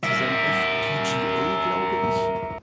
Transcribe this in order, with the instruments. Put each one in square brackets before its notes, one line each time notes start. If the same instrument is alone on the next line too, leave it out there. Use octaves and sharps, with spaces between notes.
[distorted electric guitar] A#4 E5